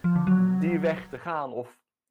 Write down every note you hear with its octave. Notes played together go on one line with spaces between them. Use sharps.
F3
D3
F#3